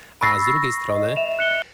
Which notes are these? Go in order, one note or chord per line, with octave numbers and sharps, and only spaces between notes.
B5 C#6 E6 A6 A#6 C7
D#5
E5 E7 F7
F#6 C#7 G7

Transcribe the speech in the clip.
a z drugiej strony